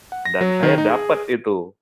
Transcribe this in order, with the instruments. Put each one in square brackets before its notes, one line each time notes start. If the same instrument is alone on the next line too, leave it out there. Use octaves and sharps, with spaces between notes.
[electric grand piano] F#5
A#6
F#3
D#3
D#4
G#4